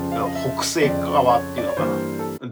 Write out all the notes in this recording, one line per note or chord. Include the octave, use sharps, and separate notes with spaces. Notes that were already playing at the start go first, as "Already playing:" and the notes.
Already playing: F2 C#3 F3
F5
D#5
E5
D#5
F2 C#3 F3 D5
C#5
D5
C#5
G2 E3 G3 A#3 C5
A4